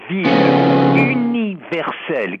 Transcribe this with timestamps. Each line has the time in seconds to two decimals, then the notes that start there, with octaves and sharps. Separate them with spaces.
0.25 F2 C#3 B3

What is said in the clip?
ville universelle